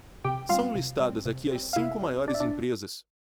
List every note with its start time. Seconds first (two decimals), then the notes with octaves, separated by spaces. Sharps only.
0.24 C3 G4 G5
0.49 G3 C4 F4 F5
0.75 C3
1.01 G3 C4
1.26 C3
1.51 G3 C4
1.73 F5
1.76 C3 E4 E5
2.02 G3 C4
2.27 C3 D4 D5
2.34 E5
2.40 D4 D5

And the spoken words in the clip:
São listadas aqui as cinco maiores empresas: